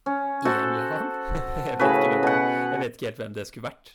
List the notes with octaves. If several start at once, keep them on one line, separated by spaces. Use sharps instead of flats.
C#4
F#4 A4 C5 F#5
A2 C#3 F#4 B4
B2 F#5